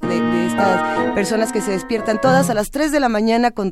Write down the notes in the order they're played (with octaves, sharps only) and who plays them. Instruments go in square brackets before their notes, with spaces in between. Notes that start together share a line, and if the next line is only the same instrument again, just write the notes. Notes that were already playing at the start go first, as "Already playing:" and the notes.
[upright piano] A#2 A#3 [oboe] D#4
[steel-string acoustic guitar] A4 G5 [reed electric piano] D#5 A#5 F6
[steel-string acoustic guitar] B3 [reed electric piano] E4 [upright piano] A#5 A#6
[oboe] C4
[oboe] C#5 [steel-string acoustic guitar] E5
[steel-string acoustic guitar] C#3 F3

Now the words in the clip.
de, de estas personas que se despiertan todas a las 3 de la mañana con